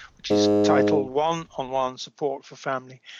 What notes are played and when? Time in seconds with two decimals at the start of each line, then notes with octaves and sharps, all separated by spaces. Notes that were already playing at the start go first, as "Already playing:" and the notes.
0.30 G#2